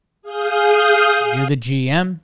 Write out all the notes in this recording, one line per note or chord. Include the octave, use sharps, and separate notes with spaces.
G#4 F5 D#6 G6